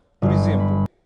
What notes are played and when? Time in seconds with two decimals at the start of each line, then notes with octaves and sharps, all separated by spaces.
0.22 G1
0.60 B5